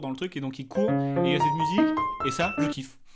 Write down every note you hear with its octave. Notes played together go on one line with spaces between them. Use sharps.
C5
C#3
F3
A#5
A#5
D#4
C6
E6
E7
D4